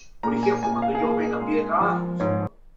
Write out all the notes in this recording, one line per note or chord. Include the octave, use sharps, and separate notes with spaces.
A#2 A#5
G#5
A#2 G#5
F5
G#4
A#2 A#4
G#3
F3
G#2 C#5